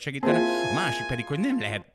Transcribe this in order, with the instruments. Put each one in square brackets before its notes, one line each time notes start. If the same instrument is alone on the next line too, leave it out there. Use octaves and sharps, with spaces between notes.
[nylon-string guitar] A#3 E4 [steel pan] C4 [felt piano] F4 G#4 A5 [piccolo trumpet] G#5